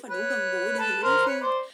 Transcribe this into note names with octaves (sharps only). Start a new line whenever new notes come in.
B4 C#5
A4 B4
A#4 C5
B4 C#5
C5 D5